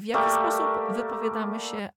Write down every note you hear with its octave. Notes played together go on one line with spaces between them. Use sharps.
G3 A3 A#3 E5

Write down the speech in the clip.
w jaki sposób wypowiadamy się,